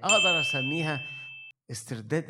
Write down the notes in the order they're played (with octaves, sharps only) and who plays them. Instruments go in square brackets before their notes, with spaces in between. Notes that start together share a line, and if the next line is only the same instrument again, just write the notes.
[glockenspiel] E7 G7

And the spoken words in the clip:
أقدر أسميها استرداد